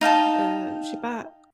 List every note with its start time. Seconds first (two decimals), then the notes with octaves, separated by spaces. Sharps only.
0.01 D#4 F5 G5 A5